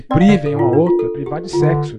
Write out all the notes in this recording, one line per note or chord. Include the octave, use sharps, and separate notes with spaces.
C4 D5
F5
D3 D5
A2 A4
F4
D4
F4
A4
G4
D3 F4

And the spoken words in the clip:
privem um ao outro, é privar de sexo,